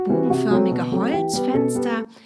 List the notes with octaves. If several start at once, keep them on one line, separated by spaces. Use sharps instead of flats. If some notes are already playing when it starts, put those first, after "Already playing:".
Already playing: F#4
E3 G3 C4
C3 F#4
F#3 A3 C4
B2
F#3 A3 C4
E3 G4
G3 B3
B2 A4
G3 B3